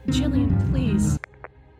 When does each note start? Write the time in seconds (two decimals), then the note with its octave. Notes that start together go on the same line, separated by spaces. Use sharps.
0.08 C#2 A#2 D#3 C4
0.31 E2 G2 C#4
0.49 G2 C3 F3 G3
0.67 B1 E2 D3
0.86 D#3 G#3
1.00 D#2 A#2 D3